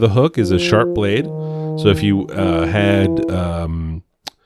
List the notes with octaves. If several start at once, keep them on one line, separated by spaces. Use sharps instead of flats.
F3
D#3
E3
E3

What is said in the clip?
the hook, is a sharp blade. So if you uh, had um,